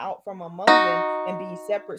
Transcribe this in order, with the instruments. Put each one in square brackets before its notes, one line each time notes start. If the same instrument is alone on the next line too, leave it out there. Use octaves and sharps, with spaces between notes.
[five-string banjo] D#4 F#4